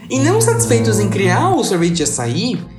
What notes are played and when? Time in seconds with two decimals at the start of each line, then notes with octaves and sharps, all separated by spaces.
0.13 A#2
0.56 A2
1.22 A#2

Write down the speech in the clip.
E não satisfeitos em criar o sorvete de açaí,